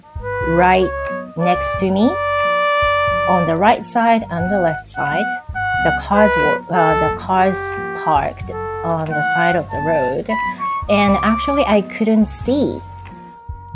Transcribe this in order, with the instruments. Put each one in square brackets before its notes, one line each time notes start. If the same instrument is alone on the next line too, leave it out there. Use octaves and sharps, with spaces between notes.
[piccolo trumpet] B4
C#5
D5
D5
F#5
F#5
F#5
B4
A4
G4
A4
F#5
A5
B5
C#6
D6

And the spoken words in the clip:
right next to me on the right side and the left side. The cars were, uh, the cars parked on the side of the road. And actually I couldn't see